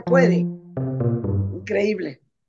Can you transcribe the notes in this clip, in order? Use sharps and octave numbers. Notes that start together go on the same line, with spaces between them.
F3
C3
A#2
G2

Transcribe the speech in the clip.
puede. Increíble.